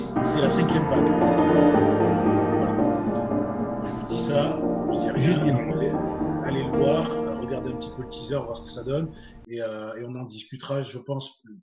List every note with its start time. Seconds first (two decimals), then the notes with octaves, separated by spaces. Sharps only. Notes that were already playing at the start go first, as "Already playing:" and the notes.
Already playing: C2 A#2 G3 A#3
0.16 C2 D#4 G4
0.42 A#2 G3 A#3
0.69 F2
0.95 D3 F3 A#3
1.10 D#4
1.21 F2 D4 F4
1.38 D#4
1.47 D3 F3 A#3
1.56 D4
1.74 G#2 G4 A#4
2.00 F3 A#3
2.26 G#2 D#4 G4
2.52 F3 A#3
2.78 C2 D4 F4
3.05 A#2 G#3
3.31 C2 D4
3.57 A#2 G#3
3.83 C2
4.09 A#2 F3 A#3
4.36 C2 D4
4.49 D#4
4.62 A#2 F3 A#3 D4 F4
4.75 D#4 G4
4.88 D#2 D4 F4
5.15 D#3 G3 A#3
5.41 D#2 D4 F4
5.68 D#3 G3 A#3
5.93 F2 D#4 G4
6.19 D#3 A#3
6.46 F2
6.72 D#3 A#3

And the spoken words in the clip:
C'est la cinquième vague. Voilà. Je vous dis ça. Je dis rien. allez, le voir, regardez un petit peu le teaser, voir ce que ça donne, et, et on en discutera, je pense,